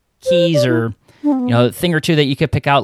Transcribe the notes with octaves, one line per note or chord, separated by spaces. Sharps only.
C5
D5
E4
D4
C4
B3
B3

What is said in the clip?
keys or you know thing or two that you could pick out?